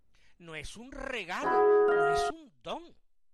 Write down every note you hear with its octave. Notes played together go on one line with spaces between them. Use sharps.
E4 F#4 G#4 D#5
D#5 F5